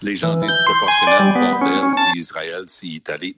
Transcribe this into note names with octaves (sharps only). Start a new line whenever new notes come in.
E3
G6
C6
G#5
D5
G3
B3
C#4
C#4
A5